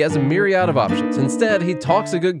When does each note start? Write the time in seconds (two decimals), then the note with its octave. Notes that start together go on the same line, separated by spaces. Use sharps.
0.09 D#3 D4 A#4 G#5
0.60 A2
0.88 A#3 D4 D#4 B4
1.49 D#4 C5
1.86 D3 E5 A5